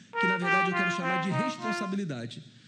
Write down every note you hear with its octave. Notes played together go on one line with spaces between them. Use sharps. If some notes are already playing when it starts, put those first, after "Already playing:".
A#4
G4
F4
C4
D#4
F4